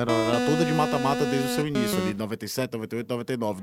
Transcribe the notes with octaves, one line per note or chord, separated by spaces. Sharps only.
E4
B3
G#3
F#3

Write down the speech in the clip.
Era, era toda de mata-mata desde o seu início, ali, 97, 98, 99.